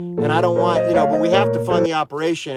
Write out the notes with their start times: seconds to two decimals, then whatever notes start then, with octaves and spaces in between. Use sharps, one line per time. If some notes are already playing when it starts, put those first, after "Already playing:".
Already playing: F3
0.17 A#2 F4 A4
0.56 F#3 A#4 C#5
0.75 C5 D#5
0.93 A3 C#5 F5
1.13 C5 D#5
1.32 A#2 A#4 C#5
1.70 F#3 A4 C5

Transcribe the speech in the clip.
and I don't want, you know, but we have to fund the operation.